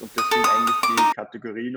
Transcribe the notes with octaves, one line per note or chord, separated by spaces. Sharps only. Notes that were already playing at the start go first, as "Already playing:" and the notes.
D#6
A4
D#6
D#6
D6
D#4